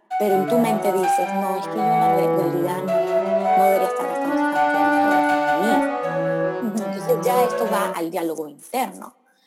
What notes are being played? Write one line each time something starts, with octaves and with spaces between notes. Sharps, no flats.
F#5
D3 F#5
E3 E5
F#3 F#5
F#5
G5
G3 G5
G3
E3
E3 F#5
D3
F#3
F#3 E5
E5
G3
E5
E5
A3 F#5
B3
C#4
D4
F#5
G5
G5
F#5
F#5
F#5
C#4 F#5
B3
E3 C#5
E3
F#3
G3
E3
F#3
C#5
A3 B4
C#5
F#3
E5
D5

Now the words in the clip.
pero en tu mente dices, no, es que yo la realidad no, no debería estar gastando esa cantidad de dinero en mí. Entonces ya esto va al diálogo interno,